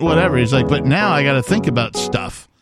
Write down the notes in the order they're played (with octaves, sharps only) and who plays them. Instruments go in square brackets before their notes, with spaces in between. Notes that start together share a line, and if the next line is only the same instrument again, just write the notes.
[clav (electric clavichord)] E2 C#3 E3 C#4 B4
E2 C#3 G#3 B3
B2 G#3 C#4 B4
F#2 C#3 F#3
F#2 F#3 B3 G#4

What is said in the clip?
Whatever. He's like, but now I got to think about stuff.